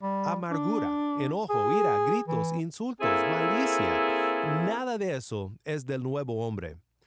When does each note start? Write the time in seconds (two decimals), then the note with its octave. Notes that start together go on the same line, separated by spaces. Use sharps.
0.02 G3
0.51 D4
1.50 G#4
2.28 E3
3.00 A#3 C4 E4 G#4 A4